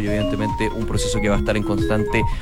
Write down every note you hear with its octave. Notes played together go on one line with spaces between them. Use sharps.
D#5
C#4
A#5
F4
B4
G#3
F4
E4
G#4
A#5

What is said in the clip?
y evidentemente un proceso que va a estar en constante